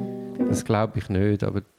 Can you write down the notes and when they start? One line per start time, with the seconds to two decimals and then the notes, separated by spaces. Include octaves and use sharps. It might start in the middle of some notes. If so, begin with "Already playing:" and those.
Already playing: B2 G3
0.40 B3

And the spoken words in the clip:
Das glaube ich nicht, aber